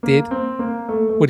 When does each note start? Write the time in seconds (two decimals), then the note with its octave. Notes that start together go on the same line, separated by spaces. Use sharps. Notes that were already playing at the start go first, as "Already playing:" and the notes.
0.03 A#3
0.31 C4
0.59 A#3
0.89 A3
1.09 A3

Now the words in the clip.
did, would